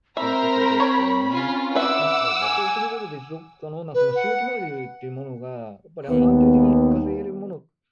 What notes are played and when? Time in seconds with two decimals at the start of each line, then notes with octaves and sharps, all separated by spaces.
0.17 C4 A#4 C5 E5 A#5 B5
0.80 C#5
1.30 C#4 F4
1.75 B4 E5 F#5 D6 E6
2.41 G#5
3.94 B4
4.15 F#5
6.09 D#2 B3